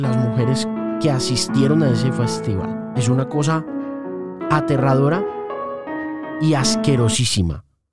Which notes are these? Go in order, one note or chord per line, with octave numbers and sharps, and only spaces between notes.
A3
A3
E4
F#3
A2
E3
A4
A3
B3
D#4
C#4
F#3
E4
B3
G#4
C#5
D#4
D#4
A3
A3